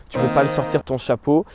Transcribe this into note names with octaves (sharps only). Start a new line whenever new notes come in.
D#3 A#3 C4